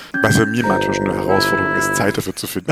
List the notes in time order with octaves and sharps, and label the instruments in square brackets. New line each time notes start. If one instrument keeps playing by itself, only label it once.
[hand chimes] C#4 G6 G#6
[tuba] G1 [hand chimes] C5 A#5 G6
[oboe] E4